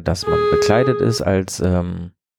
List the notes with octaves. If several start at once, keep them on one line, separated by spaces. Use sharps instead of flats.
G#4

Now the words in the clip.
dass man bekleidet ist als ähm,